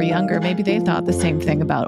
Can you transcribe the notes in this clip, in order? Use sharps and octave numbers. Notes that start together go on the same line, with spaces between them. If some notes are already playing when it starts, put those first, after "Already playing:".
Already playing: D#3 G3 D#5 F5
F5
G#3
F3
F2
G3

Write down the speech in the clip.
younger, maybe they thought the same thing about